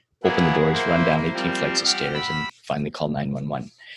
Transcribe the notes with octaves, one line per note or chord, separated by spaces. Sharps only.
F#3 A#3 B3 E4 G#4 F#5
A#3 E4 C5
F3 G3 C4
G4 F#5 F6
B5 E6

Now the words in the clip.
open the doors run down 18 flights of stairs and finally call 911